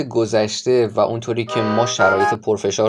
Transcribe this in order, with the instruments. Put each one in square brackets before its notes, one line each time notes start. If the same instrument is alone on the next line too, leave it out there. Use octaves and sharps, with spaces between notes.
[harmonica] G4 B4 D#5
[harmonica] G#3 F4 [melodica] A#4
[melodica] G#5